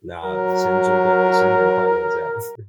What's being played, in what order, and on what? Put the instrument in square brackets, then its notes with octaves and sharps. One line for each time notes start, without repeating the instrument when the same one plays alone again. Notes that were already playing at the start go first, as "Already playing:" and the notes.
[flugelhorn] F#3 [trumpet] A#4